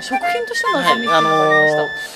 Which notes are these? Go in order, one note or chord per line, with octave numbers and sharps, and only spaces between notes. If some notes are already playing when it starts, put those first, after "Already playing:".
Already playing: A6
G5
F5
A#6
C6 A6
C6
D6
A#6
A6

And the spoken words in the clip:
食品としてのアザミっていうあのがありました、のよ